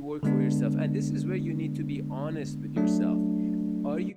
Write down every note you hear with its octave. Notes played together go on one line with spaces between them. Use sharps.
D3 G#3 B3 D4
F#3 A3 D4